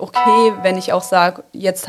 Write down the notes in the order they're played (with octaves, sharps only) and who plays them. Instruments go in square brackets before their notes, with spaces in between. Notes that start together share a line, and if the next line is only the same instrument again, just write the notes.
[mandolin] B3 F#5 B5 E6